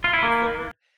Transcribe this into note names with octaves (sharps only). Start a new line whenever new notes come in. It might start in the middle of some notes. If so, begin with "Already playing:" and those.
F4
E4
A#3